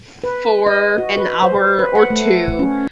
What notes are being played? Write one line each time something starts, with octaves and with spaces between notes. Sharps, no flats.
B4
D#5
F#4
B4
C5
B4
F#5
A3
C#4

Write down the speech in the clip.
for an hour or two